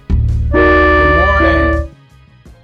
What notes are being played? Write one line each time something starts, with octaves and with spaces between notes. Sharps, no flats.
D1 A1
D#4 F#4 A#4 D5
E4 C#5